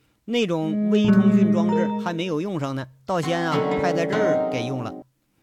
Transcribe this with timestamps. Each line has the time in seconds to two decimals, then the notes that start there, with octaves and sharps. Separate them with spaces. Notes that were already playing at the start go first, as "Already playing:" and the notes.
0.63 G#3
1.04 A#2 G3
1.69 A#4 A#5
3.23 C4 F#4
3.51 D3 F#3 A3 A#3 C#4 E4
3.71 G3
4.12 F#3 G#3 C4 D#4 A#4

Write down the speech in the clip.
那种微通讯装置还没有用上呢，倒先啊派在这儿给用了。